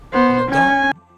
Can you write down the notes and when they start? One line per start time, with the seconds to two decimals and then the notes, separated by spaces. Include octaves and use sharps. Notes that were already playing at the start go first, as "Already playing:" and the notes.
0.13 B3 C5
0.48 C#4 G#5